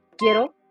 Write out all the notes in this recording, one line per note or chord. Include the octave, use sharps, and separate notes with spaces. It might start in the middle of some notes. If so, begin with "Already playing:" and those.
C6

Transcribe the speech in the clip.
quiero